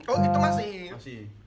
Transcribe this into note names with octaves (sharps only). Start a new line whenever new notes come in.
G2 D3 F3 G3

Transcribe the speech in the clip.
Oh itu masih. Masih.